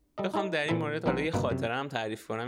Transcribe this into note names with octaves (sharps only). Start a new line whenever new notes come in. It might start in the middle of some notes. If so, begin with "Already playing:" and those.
G3 A4 D#5
D#4 E4 A4 D#5
A#2 E3 C4 E4 A4
B1 B2 E3 C4 D#4 F#5
G1 C#2 B2 A#3 B4
F#2 C3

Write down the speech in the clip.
بخوام در این مورد حالا یه خاطره هم تعریف کنم.